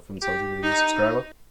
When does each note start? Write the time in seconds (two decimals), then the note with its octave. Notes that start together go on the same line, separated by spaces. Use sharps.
0.22 G4
0.63 D#4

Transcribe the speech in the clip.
25 Millionen Subscriber,